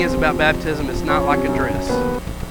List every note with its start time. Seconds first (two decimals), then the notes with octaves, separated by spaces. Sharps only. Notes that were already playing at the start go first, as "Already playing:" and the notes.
Already playing: E2 C4 C5
0.08 C3
0.29 F3
0.49 F2
0.68 C2
0.88 F3
1.08 F3 C#4 C#5
1.29 C3
1.49 F#2
1.70 F#2
1.89 D#2 B3 B4